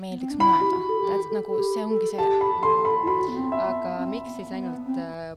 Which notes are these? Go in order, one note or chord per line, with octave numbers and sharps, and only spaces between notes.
B3
C4
D4
E4 B5
G4
F#4
A4
G4
A4
A4
G4
A4
G4 A5
B5
A4 C6
B5
E4
F#4 B5
B3
C4
E5
B3
C4
B3
C4
B3
C4